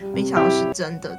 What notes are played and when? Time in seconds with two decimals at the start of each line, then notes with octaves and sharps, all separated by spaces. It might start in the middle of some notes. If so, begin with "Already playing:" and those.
Already playing: G3
0.14 C3
0.36 C3 E4 G4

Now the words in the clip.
没想到是真的。